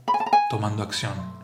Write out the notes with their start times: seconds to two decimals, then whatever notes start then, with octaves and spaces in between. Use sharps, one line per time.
0.08 B5
0.14 G#5
0.20 A5
0.26 A#5
0.33 G#5